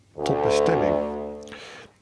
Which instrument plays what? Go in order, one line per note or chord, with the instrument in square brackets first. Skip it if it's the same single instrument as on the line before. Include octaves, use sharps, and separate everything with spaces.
[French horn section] D2